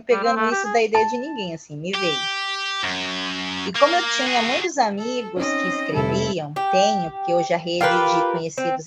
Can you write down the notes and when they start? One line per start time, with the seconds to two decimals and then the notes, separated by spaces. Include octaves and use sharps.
0.12 G3
0.24 C4
0.36 A3
0.51 G4
0.64 G#4
0.95 A5
1.95 G4
2.84 F#2
3.76 A#3
4.26 F#4 G#4
4.98 A4
5.36 C4 C#4 D#4 D#5
5.92 F1 G3 E4 A4
6.56 G4
7.81 F4 G4 A#4 B4
8.58 C4